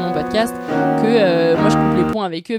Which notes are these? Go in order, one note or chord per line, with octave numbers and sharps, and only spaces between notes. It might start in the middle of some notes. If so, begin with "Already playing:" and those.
Already playing: F3 B3 F#4 C#5
D#3 A#3 C#4 F#4
D#2 D#3 A#3 D#4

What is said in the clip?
mon podcast que euh, moi je coupe les ponts avec eux.